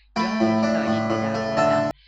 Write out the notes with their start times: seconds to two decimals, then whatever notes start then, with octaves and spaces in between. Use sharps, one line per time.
0.16 A3 G5 B5
0.40 A2
0.63 D4
0.87 A2
1.10 A2
1.34 A3
1.57 D3 E5 A5